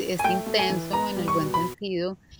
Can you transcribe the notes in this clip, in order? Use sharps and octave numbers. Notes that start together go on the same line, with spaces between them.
G#5
A3 G5
A3
G#5
E3
B3 A#5
G3
C#6
B2
B5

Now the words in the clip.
es, intenso en el buen sentido.